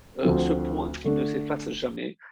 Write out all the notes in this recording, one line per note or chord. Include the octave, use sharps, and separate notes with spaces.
D2 D3 F3 A3 C4
D3 A3 D4